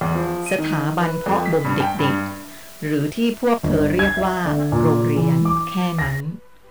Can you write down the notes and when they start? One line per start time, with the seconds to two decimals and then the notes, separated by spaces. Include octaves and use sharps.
0.01 E2
0.15 F3
0.46 D#7
0.58 D#3
1.00 B4
1.26 F2
1.46 B6
1.64 G2
1.80 G5
1.99 G2
3.63 G1
3.99 G#6
4.17 E5
4.45 D3
4.72 A#2
5.16 E3
5.45 D6
5.98 A#6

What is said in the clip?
สถาบันเพาะบ่มเด็กๆหรือที่พวกเธอเรียกว่าโรงเรียน แค่นั้น